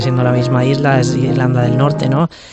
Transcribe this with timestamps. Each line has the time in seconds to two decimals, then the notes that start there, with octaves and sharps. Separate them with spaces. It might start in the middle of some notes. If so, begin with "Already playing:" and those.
0.01 F3
0.19 A#3 D#4
0.36 F3
0.54 A#3 D#4
0.71 C3
0.89 D#3 A#3 F4
1.06 C3
1.24 D#3 A#3 F4
1.42 D#3
1.59 G#3 D#4
1.77 D#3
1.94 G#3 D#4